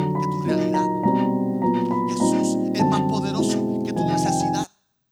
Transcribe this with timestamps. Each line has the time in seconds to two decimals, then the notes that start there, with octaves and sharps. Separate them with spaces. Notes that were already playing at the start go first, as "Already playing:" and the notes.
Already playing: F2 D3 F#3 A#5
0.15 B5
0.45 A#2 F#3 A#3 D#4
0.74 A#5
1.03 B2 G3 C4 A#5
1.62 A#2 F#3 B3 A#5
1.91 B5
2.20 A#2 G3 C4 D#4 A#5
2.79 F#2 D3 G3 C4 A5
3.37 B2 G#3 C4 E4
3.96 F2 C3 D#3 G#5
4.11 G#5
4.26 G5
4.40 G#5